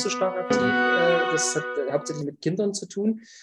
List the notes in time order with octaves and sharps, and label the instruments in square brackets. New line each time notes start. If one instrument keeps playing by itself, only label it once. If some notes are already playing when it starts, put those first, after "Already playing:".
Already playing: [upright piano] B3
[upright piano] B3 [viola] F#4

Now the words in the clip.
so stark aktiv. Äh, das hat hauptsächlich mit Kindern zu tun.